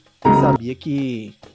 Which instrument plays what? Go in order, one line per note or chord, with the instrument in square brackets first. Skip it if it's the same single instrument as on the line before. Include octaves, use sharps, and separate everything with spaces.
[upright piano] C#2 C#3 F#3 A#5